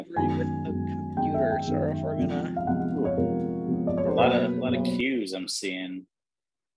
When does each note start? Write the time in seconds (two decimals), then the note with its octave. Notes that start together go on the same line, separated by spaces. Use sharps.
0.16 F#2 D#3 G#3 B3 G#5
0.67 F#2 D#3 G#3 B3
1.17 F#2 D#3 G#3 B3 G5
1.34 E5
1.50 G5
1.67 F#2 D#3 G#3 B3
2.18 C3 F3 G#3 B3
2.56 F5
2.67 C3 F3 G#3 B3 F#5
2.80 F#5
3.05 C#5
3.18 C3 F3 G#3 B3 A#4
3.68 C3 F3 G#3 B3
3.87 D5
3.98 C#5
4.08 C5
4.18 B2 F#3 A#3 B4
4.68 B2 F#3 A#3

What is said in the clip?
agree with the computers or if we're gonna Ooh, a lot of a lot of cues I'm seeing.